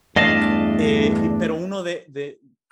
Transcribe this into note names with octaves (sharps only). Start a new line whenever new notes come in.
E2 G2 A3 D4 D#5 F5 A5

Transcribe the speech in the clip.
Eh, pero uno de,